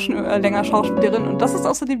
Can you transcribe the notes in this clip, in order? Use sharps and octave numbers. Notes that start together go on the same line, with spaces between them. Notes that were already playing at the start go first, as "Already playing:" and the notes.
Already playing: G3
B3 E4
C#5
A2
E4
A2 C#4
D4
F#3
B4
B3 C#5
C#3
C#3 B4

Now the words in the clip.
schon äh, länger Schauspielerin und das ist außerdem